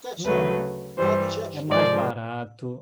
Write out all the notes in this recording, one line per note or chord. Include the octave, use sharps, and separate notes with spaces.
D2 C#3 F#3 A3 B4
G2 E3 G3 C5
G#2 F3 G#3 D5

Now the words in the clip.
questão uhum. da digestão. É mais barato,